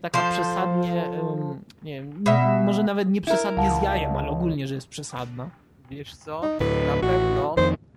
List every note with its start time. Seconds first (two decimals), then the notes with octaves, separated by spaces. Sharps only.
0.14 F3 A4 C5
2.26 B2 E5
3.27 E4 A#4
3.57 C#2 F5 F#5 A5
6.43 D#4
6.60 D2 A2 B4
7.02 A1 F#4
7.57 F2 D#3 C5